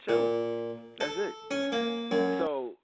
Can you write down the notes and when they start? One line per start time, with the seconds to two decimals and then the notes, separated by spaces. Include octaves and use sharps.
0.09 A#2
1.00 A4
1.51 C#4
1.72 A#3
2.11 F#2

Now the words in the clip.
chilling." That's it. So